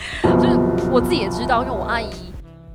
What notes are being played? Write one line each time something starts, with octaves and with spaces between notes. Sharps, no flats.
G1 C2 B2 F3 F#3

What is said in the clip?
就是我自己也知道，因为我阿姨，